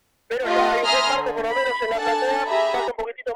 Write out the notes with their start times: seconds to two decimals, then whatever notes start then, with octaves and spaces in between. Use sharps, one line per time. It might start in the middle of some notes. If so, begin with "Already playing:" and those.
0.44 A3 F4 G4 D#5
0.84 E5 G#5 A#5 C6 D#6 F6
1.13 D3
1.52 B5
1.94 D4 A4 F#5 G#5 A5
2.46 G4 G#4 E5 G#5 A#5 B5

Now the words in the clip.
pero ya hay un buen marco por lo menos en la platea, falta un poquitito